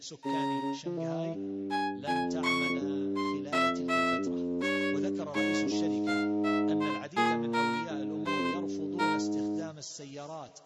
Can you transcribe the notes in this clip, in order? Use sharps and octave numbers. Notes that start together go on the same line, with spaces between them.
C#3 A#5
C#3
F3
E3
G2
G#5
F2 G#5
C#6
F2
G2
C6
F2 E5
E5
G2
F2
G2 C#5
G#2 C#5
G2
G#2
F5
E5
C5
A#2 G#4
A#4
G#2
G2 C5
F2
G2
G#2 A#4